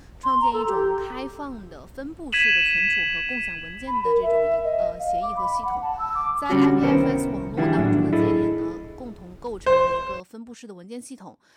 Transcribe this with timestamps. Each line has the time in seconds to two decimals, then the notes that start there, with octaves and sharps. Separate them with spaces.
0.24 C6
0.40 A#5
0.53 A4
0.67 G4
2.32 G#6 B6 D#7 E7 F#7
3.87 B5
4.05 A#4
4.22 E5
4.65 D#5
4.99 F5
5.23 D6
5.36 B5
5.65 F#5
5.82 A5
5.99 E6
6.15 D6
6.50 D3 G3 C#4 F#4
6.81 C2 D#3 B3 C#4 A#4 C5
7.57 D#3 F3 G3 D4 E4 G#4
7.79 A2 D3 F#3 D4
8.13 E4 G#4 A4 D#5
9.66 C5